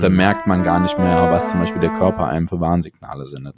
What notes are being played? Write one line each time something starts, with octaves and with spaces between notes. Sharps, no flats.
E4
D4
B3
A3
A3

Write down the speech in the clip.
dann merkt man gar nicht mehr, was zum Beispiel der Körper einem für Warnsignale sendet.